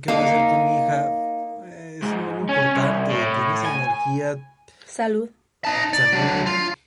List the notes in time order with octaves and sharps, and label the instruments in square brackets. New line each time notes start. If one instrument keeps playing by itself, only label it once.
[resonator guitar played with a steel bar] A#3 D#4
[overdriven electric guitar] G#2
C#4
C2
A2
G#5
[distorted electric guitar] D#4 A5
D5
F#3 D4
F4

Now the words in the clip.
¿Qué voy a hacer con mi hija? Eh, eso no es lo importante, tienes energía, Salud. salud,